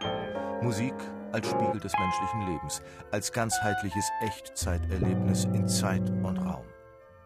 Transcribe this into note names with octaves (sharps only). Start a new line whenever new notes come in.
A#1 G#2 A4 G7
C#4 A#4 C#5 F5
A#2 C#3 F#3 C4 G#4
G#5 C6
F#5
A5
E2
G#2 B2 F#3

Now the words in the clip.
Musik als Spiegel des menschlichen Lebens, als ganzheitliches Echtzeiterlebnis in Zeit und Raum.